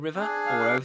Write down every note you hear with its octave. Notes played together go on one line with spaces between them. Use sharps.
C4
D4 G#4
F5